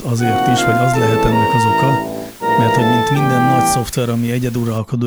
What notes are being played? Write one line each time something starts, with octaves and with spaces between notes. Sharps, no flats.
D2 C3 F3 A#3 D#4 F#4 F#5
F4 F5
E2 C3 E3 G#3 C#4 A4 A5
A#4 A#5
A1 G2 E3
A#1 A2 E3 G3 A#3 A#4 A#5
A4 A5
A2 E3 G3 B3 D4 G4 G5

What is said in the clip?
azért is, vagy az lehet ennek az oka, mert hogy mint minden nagy szoftver, ami egyeduralkodó